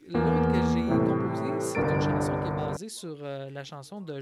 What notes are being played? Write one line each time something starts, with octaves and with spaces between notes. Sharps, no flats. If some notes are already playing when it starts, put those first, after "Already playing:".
E2 A#3
A2 C3 E3 G3
G1 C2 G2 A#4 A6 D7